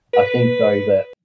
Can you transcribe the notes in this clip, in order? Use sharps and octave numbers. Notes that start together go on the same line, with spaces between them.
B4